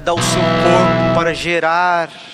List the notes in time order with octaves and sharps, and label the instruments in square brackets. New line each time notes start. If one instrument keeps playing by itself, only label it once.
[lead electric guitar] B1 [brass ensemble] E3 [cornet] E5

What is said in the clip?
dá o seu corpo para gerar